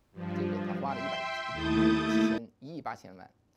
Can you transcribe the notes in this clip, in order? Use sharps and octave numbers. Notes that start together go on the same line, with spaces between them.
G2 F3
E5 G5 C6
D#2 A3 E4 D#6 G6 A6